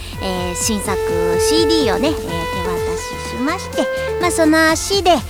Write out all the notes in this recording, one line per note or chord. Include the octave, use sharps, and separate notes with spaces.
B4
A4
B4
A4
B4
C5
A4